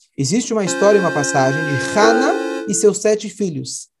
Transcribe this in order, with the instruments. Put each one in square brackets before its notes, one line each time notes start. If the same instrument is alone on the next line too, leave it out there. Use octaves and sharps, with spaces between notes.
[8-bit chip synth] C#4 F4 C5 [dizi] G6
[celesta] E4 A4 F#6 [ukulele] A#4 C#5 G5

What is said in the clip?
existe uma história, uma passagem de Hana e seus sete filhos.